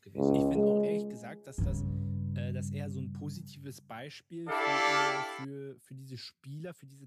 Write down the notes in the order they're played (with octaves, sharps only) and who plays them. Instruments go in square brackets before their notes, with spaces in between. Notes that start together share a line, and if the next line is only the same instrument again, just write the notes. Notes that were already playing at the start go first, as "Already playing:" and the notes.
[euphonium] C#2
G#3
[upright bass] G2 C#3
[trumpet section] D4 E4 G4 A4 D5 F5